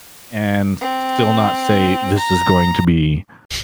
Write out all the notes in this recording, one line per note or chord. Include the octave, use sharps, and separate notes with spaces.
C4
A#5